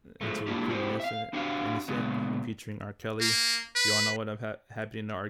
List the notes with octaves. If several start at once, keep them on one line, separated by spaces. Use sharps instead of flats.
F3 G#3 A3
G#3 A#3 D4 E4 F4 G4
C4 E4 F#4 G4 C5
E5 F5
C4 D4 F#4 G4 F5
A#2 C#3 G#3 B3
A#3
B4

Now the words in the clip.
Until Proven Innocent," innocent featuring R. Kelly. We all know what ha- happening to R.